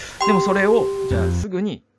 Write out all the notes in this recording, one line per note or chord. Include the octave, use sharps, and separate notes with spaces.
G4 G5 C6
F2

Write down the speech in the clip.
でもそれを、じゃあすぐに